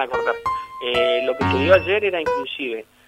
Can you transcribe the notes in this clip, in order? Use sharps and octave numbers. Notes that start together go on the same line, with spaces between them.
A#4
C6
E5
F#2
E7
B4